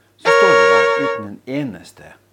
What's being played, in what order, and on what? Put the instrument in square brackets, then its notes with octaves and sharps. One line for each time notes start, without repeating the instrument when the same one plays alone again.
[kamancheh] A#4 C#5